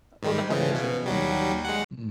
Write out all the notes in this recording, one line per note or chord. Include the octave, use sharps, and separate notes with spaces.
G#2 D#3 G3
C#3 E3 F3
B2
D#2 F#3 G3
G#3 F#5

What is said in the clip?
otras aplicaciones.